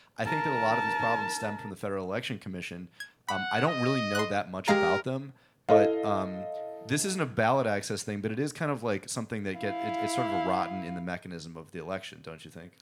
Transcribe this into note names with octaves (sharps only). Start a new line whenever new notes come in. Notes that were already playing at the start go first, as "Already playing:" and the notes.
A#4 A5
G#6
F#5 B5
D#5
C6 F#6
G#3 G4 A#4 F5 A#5
E4 A4 D#5 F5
E4 F5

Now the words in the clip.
I think that a lot of these problems stem from the Federal Election Commission. Um, I don't really know that much about them, but um, this isn't a ballot access thing, but it is kind of like something that get it, it's sort of a rotten in the mechanism of the election, don't you think?